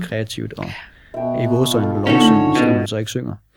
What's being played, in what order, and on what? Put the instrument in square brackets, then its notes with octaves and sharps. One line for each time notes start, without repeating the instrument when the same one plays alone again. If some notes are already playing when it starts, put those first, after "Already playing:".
[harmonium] B2 [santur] E5 G5
[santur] F4 A4
[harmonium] D3 C#5 [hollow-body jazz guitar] C#4 D#4 A4 [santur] D6
[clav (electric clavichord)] B2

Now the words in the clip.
kreativt og i gåsøjne eller lovsynge, mm. selvom man så ikke synger